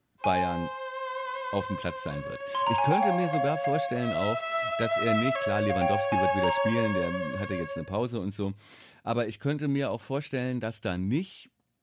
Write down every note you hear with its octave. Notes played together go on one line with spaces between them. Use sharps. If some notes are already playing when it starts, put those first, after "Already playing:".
C5 G#5
C#5
C6
A#5
G#5
G5
F5
F5
F5
E5
E5
E5
C#5
F5
G5
G#5
A#5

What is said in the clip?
Bayern auf dem Platz sein wird. Ich könnte mir sogar vorstellen auch, dass er nicht, klar, Lewandowski wird wieder spielen, der hatte jetzt eine Pause und so, aber ich könnte mir auch vorstellen, dass da nicht